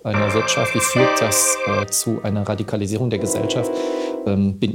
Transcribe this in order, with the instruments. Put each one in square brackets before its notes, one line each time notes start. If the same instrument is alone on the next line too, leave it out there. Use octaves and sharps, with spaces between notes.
[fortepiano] A1 [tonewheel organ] C5 D6
[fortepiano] D#4 G4 D5
[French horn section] C4 D#4 E4 F#4 A#4 B4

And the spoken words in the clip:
einer Wirtschaft, wie führt das äh, zu einer Radikalisierung der Gesellschaft, ähm, bin